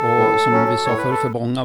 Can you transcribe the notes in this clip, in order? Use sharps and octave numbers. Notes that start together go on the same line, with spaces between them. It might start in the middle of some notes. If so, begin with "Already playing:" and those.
Already playing: A4
A2
F#3 C#4
A2 C#5
B4
A4